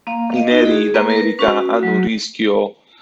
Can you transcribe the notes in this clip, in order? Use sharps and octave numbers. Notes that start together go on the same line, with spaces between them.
A#3 F5
F5
D#5
D#4 F#4
G#4
A#3 B4
A#4
B4
C#4 F#4 B4
F#4
F#3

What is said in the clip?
i neri d'America hanno un rischio